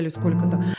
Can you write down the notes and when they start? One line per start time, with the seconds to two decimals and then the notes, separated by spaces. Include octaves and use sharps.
0.14 A2
0.23 F3
0.31 A3
0.40 F#3